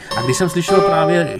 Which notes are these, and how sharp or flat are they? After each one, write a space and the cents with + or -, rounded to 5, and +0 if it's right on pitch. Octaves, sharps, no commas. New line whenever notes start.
C#5 -25 A5 +45 C6 +0
G4 +30 D5 +10 G5 +0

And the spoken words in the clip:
A když jsem slyšel právě